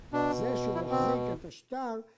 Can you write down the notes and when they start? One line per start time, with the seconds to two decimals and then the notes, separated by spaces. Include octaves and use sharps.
0.12 B2 D4
0.75 E4
0.90 C4